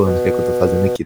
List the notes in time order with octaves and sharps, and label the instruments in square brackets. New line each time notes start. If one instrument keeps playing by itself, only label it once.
[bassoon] B2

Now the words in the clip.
anos. O que é que eu tô fazendo aqui?